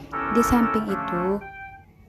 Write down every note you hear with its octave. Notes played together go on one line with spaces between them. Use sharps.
B3 C#4 E4 G4 A4 A#4
F3 A3 C#4 D4
G5